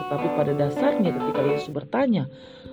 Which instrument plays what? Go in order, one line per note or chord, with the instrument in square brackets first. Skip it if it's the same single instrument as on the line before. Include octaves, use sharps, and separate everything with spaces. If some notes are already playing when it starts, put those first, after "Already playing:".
Already playing: [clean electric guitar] F#4
B3 D4
D3
B3 D4
B2 F#4
A4
A3 D4 B4
F#4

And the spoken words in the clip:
tetapi pada dasarnya ketika Yesus bertanya,